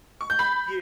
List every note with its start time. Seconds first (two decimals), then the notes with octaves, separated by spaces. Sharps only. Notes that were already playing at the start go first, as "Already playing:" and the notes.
0.21 C#6
0.30 G6
0.39 B5